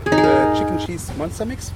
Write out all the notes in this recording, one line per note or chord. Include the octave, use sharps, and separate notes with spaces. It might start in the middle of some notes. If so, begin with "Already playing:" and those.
G#4
D#4
G#4
A#4